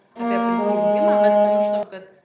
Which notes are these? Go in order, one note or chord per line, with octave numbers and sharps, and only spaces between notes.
A#3
G#3